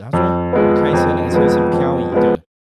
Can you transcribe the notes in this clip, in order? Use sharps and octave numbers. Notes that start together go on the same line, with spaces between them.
F2
F3 G#3 B3
F2
F3 G#3 B3
F2
F3 G#3 B3